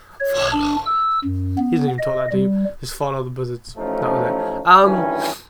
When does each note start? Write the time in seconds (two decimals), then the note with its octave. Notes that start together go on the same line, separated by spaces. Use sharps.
0.20 C#5
0.52 D4
0.85 E6
1.24 F#2
1.58 B3
1.98 D#5
2.32 G3
3.77 A1 F3 A3 C#4 D#4
4.82 D2 G2 D#3 E3 C#4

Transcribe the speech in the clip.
"Follow." He doesn't even talk that deep. Just follow the buzzards. That was it. Um,